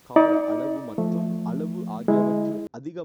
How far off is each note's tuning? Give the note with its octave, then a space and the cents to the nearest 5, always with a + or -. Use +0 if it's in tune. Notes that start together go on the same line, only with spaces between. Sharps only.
D#4 +35 D5 +0
F3 +0 A3 +0
D3 +0 G#3 +0 E4 -15